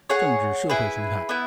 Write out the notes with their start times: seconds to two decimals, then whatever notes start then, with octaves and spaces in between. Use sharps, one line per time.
0.10 G#4 C#5 F#5
0.70 E4 G#4 B4
1.29 B3 E4